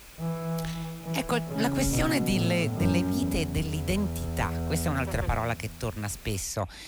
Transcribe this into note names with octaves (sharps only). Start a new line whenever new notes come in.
E3
E3
C#3
B2
A2
F#2
E2
E2